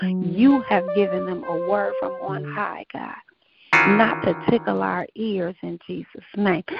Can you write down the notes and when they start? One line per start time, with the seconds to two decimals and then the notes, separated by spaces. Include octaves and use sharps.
0.02 F#3
0.49 C5
0.88 D5
1.43 C5
2.28 D3
3.73 D#3 E3 C#4 F4 F#4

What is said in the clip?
you have given them a word from on high, God not to tickle our ears in Jesus' name,